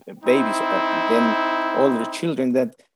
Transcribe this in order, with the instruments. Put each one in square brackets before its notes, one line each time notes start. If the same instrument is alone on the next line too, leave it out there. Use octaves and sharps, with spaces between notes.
[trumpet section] C4 D#4 E4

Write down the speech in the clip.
babies, or then older children, that